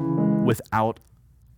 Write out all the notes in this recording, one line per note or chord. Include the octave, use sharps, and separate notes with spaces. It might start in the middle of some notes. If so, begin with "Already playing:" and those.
Already playing: C#3 E3
G#3